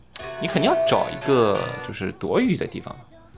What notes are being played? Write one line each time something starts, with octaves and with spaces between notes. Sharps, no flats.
C3 E3 A3 F#4
G#4
C3 E3 A3 G4
C#3 F#3 A3 F4
C#3 F#3 A3 A4
B2 G#3 B3 D4 A#4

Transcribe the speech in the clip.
你肯定要找一个就是躲雨的地方。